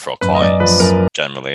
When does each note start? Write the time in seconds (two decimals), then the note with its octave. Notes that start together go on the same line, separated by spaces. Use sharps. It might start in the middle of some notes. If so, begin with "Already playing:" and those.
0.21 F#2 B4
0.35 D#5
0.41 F#2 D5
0.60 F3 B4
0.80 F#2 A#4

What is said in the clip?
for our clients generally.